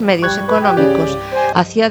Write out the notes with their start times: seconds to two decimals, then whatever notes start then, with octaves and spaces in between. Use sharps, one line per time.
0.22 G3 C#6 F#6 G#6
0.48 B4
0.60 G4
0.77 C#3 G4 D5
1.32 C5 G#5